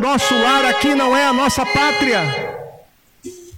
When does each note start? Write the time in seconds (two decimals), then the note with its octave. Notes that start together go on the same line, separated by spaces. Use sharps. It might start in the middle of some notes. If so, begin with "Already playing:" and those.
0.18 G#4 C#5
0.97 D#5 B5
1.65 G#4 C7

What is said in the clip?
nosso lar, aqui não é a nossa pátria.